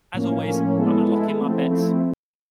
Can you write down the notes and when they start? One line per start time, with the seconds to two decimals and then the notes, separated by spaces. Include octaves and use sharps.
0.14 A2 F3 A#3 C#4
0.45 A2 F3 A#3 C#4
0.76 G#3 B3 E4 A4
1.07 G#3 B3 E4 A4
1.38 F3 A3 C4 E4
1.69 F3 A3 C4 E4